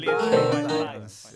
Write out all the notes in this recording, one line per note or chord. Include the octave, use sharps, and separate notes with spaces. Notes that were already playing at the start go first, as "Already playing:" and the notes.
G#4 A#4 G#5
A3 A#3
B2 D3 D#3 A4 C5
D4 D5
D#3 D#4